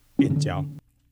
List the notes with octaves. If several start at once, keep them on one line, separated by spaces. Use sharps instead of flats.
C#4
C3
C#3
D3